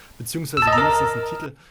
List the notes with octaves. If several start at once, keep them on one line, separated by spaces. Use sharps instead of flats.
E6
A5
D#5
A#5
A#4